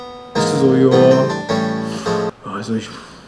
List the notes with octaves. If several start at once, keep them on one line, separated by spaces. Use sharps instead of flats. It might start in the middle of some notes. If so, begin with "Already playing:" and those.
Already playing: B3
G#2 E3 G#3 A#3
A2 E3 G3 B3
C4
D4
A2 E3 G3 C#4
A2 F3 G#3